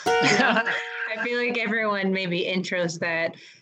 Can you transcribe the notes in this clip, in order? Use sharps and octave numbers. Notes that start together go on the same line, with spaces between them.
A#4 F#5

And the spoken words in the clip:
you know? I feel like everyone maybe intros that